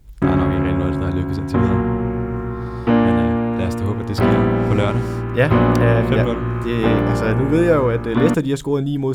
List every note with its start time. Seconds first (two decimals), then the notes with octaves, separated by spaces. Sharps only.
0.22 D2 C#3 F#3 C#4
1.54 B1 A#2 F#3 A#3
2.87 A#2 A#3 D4
4.18 A#1 A#2 G3 B3 E4
5.51 A#1 A#2 F#3 B3 D4
6.83 A#1 A#2 G3 A#3 D4
8.15 B2 A#3 D4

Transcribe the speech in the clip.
der er nok ikke rigtig noget der har lykkes indtil videre. Men uh, lad os da håbe, at det sker på lørdag. Ja, 5-0. ja det, altså, nu ved jeg jo, at uh, Leicester de har scoret 9 mod